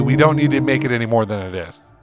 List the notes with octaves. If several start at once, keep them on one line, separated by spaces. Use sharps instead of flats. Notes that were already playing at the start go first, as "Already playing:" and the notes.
Already playing: C#3
D#4
D#4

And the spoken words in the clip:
We don't need to make it any more than it is.